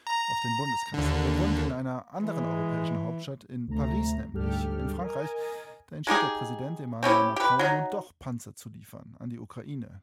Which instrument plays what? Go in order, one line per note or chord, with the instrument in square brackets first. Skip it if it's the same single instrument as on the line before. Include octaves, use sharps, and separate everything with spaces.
[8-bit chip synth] A#5
D#2 D3
[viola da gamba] E3 [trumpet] G#3
[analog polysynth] D2 C3 A3 A#5
D2 G#2 G3 G4 A4 F6
A#4 D#5 G#5
[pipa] G#3 D#4 G4 G#4
C4 C#4 E4 G4
G4 B4
F#3 D#4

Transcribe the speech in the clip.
auf den Bundeskanzler. Der Grund in einer anderen europäischen Hauptstadt, in Paris nämlich, in Frankreich, da entschied der Präsident Emmanuel Macron nun doch Panzer zu liefern an die Ukraine.